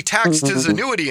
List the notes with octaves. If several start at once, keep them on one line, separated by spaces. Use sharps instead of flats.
F3
D#3
C#3
C3
G#2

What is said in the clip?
taxed his annuity